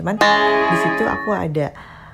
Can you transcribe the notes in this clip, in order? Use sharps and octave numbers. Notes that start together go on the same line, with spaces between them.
G#3 C#4 E4 G#4 C#6 A6 A#6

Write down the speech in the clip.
Cuman di situ aku ada